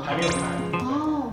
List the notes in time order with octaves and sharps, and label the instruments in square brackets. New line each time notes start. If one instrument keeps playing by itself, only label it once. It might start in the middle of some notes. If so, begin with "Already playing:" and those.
[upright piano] C#2 [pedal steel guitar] F3
[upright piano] C#3
G#3
[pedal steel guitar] F3